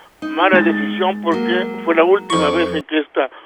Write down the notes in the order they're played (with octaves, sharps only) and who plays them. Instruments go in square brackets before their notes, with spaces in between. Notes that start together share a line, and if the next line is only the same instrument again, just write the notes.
[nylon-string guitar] D#4
[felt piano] G#3 A6
[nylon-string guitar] F#3 A#3
[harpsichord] F2 C#6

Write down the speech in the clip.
mala decisión porque fue la última vez en que esta